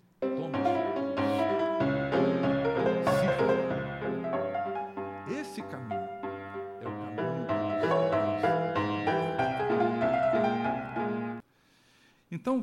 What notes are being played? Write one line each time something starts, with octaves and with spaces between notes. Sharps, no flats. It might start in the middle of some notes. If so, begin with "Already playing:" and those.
G3 C4
G#2 C#4
F4
E4
G3
C#4
G#2 C#4
E4
G3
E4
C#2 C#4
C3 F3 G#3 C#4
C#2 C#4
A#4
C3 F3 G#3
C5
C#2 C#5
C5
C3 F3 G#3 A#4
C5
C#2
C3 F3 G#3
E5
G2 C#5
F5
G3
G#5
G2
G3
G2
G3 F5
G2
G3
G#2
E3 G3
G#2 E5
E5
E3 G3
C#5
G#2 E5
E3 G3 F5
G#2
E3 G3 G5
C2 G5
G#4
A#2 G#3
F4
C2 E5
F5
E5
A#2 G#3
G5
C2 G#5
A#2 G#3 G#5